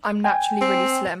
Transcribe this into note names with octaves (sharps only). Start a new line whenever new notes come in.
G5 G#5
C4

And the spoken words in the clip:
I'm naturally really slim.